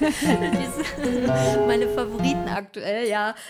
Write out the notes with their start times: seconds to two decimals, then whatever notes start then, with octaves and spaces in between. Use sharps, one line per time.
0.25 F3
0.54 C#5
1.04 B3
1.28 C3
1.47 G#4
2.19 F3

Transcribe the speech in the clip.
diese meine Favoriten aktuell, ja.